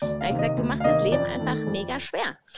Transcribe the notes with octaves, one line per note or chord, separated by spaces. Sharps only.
D2 D5
F5
C3 D#3 A#3
D#5
D2
F5
C3 D#3 A#3 D#5
F2 D5
D#3 A3
F2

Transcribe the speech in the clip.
Da habe ich gesagt, du machst dir das Leben einfach mega schwer.